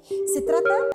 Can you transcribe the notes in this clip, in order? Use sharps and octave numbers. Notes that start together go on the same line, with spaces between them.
G4
G4
A#4
C#5 F6